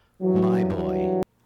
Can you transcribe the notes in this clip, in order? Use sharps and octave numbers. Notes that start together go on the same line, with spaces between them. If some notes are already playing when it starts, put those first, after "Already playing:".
G2 E3 F#3
F#3